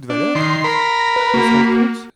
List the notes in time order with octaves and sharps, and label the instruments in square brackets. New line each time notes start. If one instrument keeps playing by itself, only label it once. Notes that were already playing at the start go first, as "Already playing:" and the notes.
[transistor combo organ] D4
[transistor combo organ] D#3 [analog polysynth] C6 C7
[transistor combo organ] A#4 B5
[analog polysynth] A#6
B4
A#3 F#4